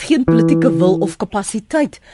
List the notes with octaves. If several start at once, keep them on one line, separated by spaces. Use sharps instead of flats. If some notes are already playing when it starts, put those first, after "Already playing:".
E3